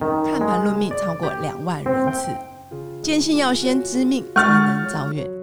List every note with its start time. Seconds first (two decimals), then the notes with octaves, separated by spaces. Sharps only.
0.01 D#3
0.41 G#3
0.91 D5
1.23 G4
1.86 C4
2.08 G5
4.36 G#3 C#6 F6 A6